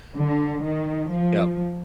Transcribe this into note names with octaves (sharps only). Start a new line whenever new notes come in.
D3
D#3
F3